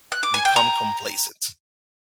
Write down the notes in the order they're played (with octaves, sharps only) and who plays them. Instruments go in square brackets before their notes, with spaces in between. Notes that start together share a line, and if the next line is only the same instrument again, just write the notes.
[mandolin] F#6
D6
G#5
G5
A#5